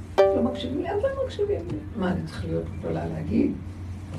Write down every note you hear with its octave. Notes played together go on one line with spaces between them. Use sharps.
G4 D5